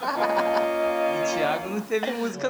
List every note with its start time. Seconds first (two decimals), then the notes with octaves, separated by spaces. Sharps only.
0.16 A#3 C#4 F4 D#5